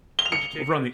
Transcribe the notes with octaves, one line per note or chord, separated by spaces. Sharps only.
G7
F7
C#7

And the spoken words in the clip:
Would you take Over a the...